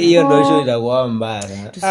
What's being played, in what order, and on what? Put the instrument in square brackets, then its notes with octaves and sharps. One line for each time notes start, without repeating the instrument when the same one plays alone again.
[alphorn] C#4